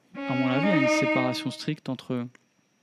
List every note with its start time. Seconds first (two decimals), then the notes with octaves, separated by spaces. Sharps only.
0.18 C#4
0.63 D#4